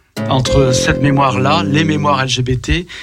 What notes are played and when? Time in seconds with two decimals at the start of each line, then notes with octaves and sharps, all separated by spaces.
0.17 A2 C#3
0.46 F1 C5
1.30 G2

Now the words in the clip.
entre cette mémoire-là, les mémoires LGBT